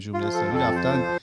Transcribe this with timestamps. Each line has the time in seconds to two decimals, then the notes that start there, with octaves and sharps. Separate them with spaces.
0.14 F4
0.20 F3
0.34 A4
0.48 F2
0.54 A4
0.75 F3 C5
1.03 F3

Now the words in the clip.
جمهوری اسلامی رفتن